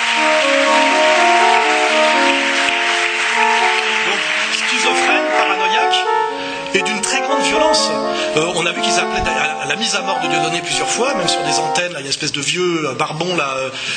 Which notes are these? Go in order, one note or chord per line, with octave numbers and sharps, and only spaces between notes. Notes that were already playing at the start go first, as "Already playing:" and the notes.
Already playing: A#3
D#4 D#5
C#4 D#4 C#5
A#3 C#4 C#5
D#4 F#4 D#5
F#5
A#3 F4 F5
F#4 A4 F#5
F5
D#4 F#4 F#5
F5
A#3 D#4 D#5
C#4 F4 F5
A#3
A4
A4
A#3
A4 A5
F#4 A4 F#5
A3
D#4
A3
A4
C4 F4 F5
D#4 F#4 F#5
F#4 A4 F#5
F#5
A4 A5
F5
F#4 F#5
A4 A#4
C#4
C#4
F#4 A4
A4
A#4
F#4
C4 C5
C#4 A4 C#5
D#4 A4 D#5
A3 C#5
D#5
C#4 C#5
F4 D#5
F5
D#4 D#5
A3
F4
A3 F4 F5
A3 F#4 F#5
C4 A4 A5
A3
C4
C4
A5
F#5
C4 F4 F5
C4
C4 F#4 F#5
F4 F5
C4
D#4 D#5
C#5
C4 F4 C5
C4 A#4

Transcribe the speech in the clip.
Donc, schizophrène, paranoïaque, et d'une très grande violence. Euh, on a vu qu'ils appelaient à la, mise à mort de Dieudonné plusieurs fois, même sur des antennes, là, une espèce de vieux euh, barbon, là, euh,